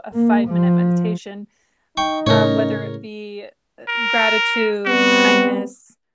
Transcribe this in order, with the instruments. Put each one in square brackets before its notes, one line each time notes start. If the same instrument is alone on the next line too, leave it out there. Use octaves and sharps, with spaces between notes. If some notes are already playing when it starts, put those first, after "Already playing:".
[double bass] A#3
F3
[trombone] D#4 [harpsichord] G5 C#6
[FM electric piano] A2 C#3 [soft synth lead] C#4 [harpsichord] A#4 C#5
[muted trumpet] A#4
[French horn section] G3 B3 C4 [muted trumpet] F#4